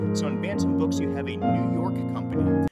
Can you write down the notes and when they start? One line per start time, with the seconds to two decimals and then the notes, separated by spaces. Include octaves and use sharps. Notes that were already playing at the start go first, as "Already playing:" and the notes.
Already playing: G#2 F3 G#3 A#4
0.51 F#2 F3 A#3 C#4
0.96 G#4
1.41 A#2 F3 C4 F5
2.31 F#2 D#3 A#3
2.47 G#5